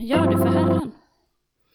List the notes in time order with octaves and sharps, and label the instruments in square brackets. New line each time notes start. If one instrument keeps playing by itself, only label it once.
[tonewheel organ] G2 F3 C4 E4 F5